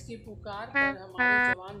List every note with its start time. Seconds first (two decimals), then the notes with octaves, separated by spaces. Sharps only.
0.75 C#4
1.19 B3